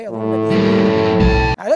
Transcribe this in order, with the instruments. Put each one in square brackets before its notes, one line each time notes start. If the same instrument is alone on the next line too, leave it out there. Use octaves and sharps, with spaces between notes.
[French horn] A2
[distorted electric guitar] G3 A#3
F#2
[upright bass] B1 [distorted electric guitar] G5 A5